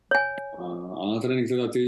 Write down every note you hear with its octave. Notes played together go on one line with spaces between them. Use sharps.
C#5 G#5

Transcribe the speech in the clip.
A, a na tréning teda ty